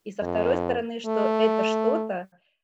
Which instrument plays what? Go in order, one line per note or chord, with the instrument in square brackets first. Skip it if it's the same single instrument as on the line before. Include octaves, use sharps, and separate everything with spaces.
[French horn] F2
A3